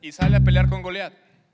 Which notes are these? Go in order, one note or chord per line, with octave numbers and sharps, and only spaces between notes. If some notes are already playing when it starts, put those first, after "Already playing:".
C2